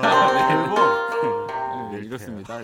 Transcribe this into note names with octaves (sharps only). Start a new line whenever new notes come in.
C3 D4
C4
C4
C3
A#3 F4
A#3
C3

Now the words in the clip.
어, 네. 앨범. 네, 네, 이렇습니다.